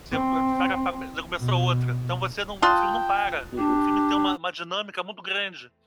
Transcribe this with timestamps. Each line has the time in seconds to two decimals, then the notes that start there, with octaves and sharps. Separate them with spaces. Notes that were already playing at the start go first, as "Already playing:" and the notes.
0.11 C4
1.39 B2
2.62 F4 G5 A5 C6 D#6 F#6
3.58 D4 G4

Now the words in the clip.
Você vai parar pra, já começou outra. Então você não, o filme não para. Uhum. O filme tem uma, uma dinâmica muito grande.